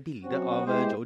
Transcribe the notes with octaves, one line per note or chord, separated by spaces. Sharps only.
F#3 C4 C#4 F#4
G#3 B3 E4 G4 C5